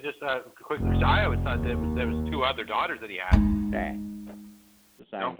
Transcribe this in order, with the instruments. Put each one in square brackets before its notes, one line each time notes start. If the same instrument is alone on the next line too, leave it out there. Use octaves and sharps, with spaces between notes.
[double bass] F1
D#2
[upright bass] G#3 D#4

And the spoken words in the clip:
Just uh, quick. I always thought that it was there was two other daughters that he had. Nah, it's the same No.